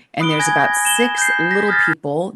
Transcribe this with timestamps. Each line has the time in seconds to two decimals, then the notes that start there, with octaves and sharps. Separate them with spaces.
0.20 B5 D#6 F#6 D7 G7
0.39 G#5 G#6 A#6
0.85 E7 G7
1.18 G6 C7
1.51 A#6 B6
1.69 D#6 F6 G#6 A6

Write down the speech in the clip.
and there's about six little people